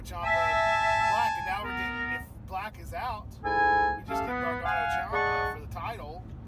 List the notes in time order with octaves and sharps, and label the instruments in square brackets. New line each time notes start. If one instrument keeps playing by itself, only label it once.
[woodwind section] E5 [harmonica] G#5 A5
[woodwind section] B3 A#4
G#2 E4 A4 G#5
A3 C#4 G4 A4 F5
B3
F5 F#5 G#5
G#4 D5 D#5 F#5 A5 C#6